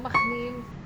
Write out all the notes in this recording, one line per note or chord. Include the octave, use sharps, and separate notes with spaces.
C#6